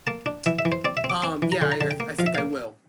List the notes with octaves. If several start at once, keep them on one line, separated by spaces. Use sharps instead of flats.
A#3 A5
D4
E3 E5
E5
E3
C5
C4 D5
E5
C4
D6
C4 C6
E3
A#5
D3 C6
A#5
D3 A5
G5
A#3
F3 F5
E5
A#3 F5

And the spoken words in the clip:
Um, yeah, I, I, I think I will.